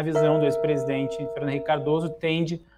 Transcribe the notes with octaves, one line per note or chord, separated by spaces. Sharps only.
A#4 E5